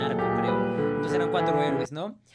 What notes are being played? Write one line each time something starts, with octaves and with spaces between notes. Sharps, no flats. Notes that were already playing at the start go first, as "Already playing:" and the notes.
Already playing: A#2 D#3 F#3 G#4 A4
A#2 G4
G3 B4
D3
D3
E3
C#3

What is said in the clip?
arco, creo. Entonces eran cuatro héroes, ¿no?